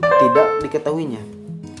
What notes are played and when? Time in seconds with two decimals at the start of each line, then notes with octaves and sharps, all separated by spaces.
0.03 D5
0.11 C5
0.35 A4